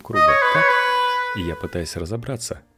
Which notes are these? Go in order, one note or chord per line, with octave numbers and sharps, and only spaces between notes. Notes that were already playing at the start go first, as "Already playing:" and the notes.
D#5
C#5
B4
C#5
B4